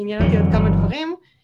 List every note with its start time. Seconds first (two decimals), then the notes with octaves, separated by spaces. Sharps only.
0.20 F2 D3 E3 F#3
0.51 G1